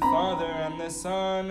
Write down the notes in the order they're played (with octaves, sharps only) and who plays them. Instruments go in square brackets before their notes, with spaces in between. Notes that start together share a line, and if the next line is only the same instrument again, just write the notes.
[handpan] C4 D4 [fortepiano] A#5 B5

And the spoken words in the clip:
Father, and the Son,